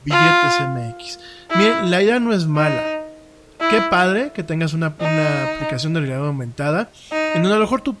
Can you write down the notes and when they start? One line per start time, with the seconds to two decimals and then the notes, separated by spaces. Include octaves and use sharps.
0.11 F4
1.50 E4
2.56 D#4
3.61 E4
5.01 D#4
7.12 D#4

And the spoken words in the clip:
billetes MX. Miren, la idea no es mala. Qué padre que tengas una, una aplicación de realidad aumentada en donde a lo mejor tú